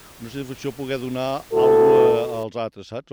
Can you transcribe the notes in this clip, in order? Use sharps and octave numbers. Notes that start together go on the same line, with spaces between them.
D2 A2 F#4 A4